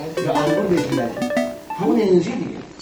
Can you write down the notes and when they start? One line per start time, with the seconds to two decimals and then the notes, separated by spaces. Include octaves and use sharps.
0.17 F#4 C5
0.35 D4 D5
0.47 E4 D5
0.57 C5
0.77 D4 B4
0.92 E4
0.97 C5
1.17 D5
1.22 B3
1.30 D5
1.36 B3 E5
1.70 A5
1.83 G5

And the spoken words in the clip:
یا انگور بهش میدن همون انرژی دیگه.